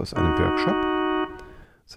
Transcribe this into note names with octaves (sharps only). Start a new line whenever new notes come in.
D#4 F#4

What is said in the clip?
aus einem Workshop. Das